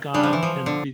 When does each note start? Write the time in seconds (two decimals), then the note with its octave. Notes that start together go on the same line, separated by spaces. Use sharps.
0.14 G3 D4
0.23 F3
0.33 E3
0.43 F3
0.66 D3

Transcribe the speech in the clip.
gone and be